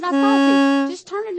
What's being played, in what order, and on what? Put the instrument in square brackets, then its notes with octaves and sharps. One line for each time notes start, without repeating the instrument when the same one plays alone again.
[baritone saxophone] C#4